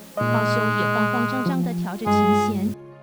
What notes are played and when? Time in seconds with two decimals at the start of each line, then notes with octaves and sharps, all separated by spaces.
0.17 A#2 G#3 D#5
1.46 F3
2.06 G2 G#3 G#4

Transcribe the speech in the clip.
高修也慌慌张张地调着琴弦，